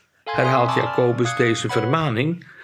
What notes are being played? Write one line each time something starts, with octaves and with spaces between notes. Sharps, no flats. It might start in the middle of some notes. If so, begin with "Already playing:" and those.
A4 F5 G#5 C6 G#6
C4 E5 G#5 A#5 C6 D#6
G#5 A5 B5 C#6 D6 E6
D5 F6
F5 D#6 F#6 G#6 C#7
B4 C#5 F#5 B5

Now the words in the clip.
herhaalt Jacobus deze vermaning,